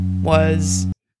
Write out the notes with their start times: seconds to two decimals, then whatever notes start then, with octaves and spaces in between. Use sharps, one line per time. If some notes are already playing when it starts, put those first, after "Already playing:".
Already playing: F#2
0.32 F#2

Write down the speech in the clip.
was